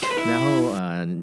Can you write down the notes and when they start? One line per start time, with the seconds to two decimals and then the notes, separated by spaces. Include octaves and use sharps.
0.04 C5
0.11 B4
0.18 E4